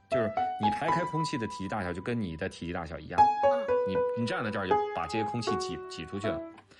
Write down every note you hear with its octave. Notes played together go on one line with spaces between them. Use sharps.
E5
F#5
G#5
B5
G#5
C#5
B4
B4
G#4
F#4
E4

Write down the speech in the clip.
就是你排开空气的体积大小，就跟你的体积大小一样。啊，你你站在这儿就把这些空气挤挤出去了。